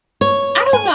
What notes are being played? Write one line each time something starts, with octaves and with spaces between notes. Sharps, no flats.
C#5
G#5